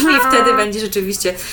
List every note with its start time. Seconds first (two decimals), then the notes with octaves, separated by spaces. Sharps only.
0.07 F#4
0.13 C#4
0.18 B4
0.23 C4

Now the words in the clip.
i wtedy będzie rzeczywiście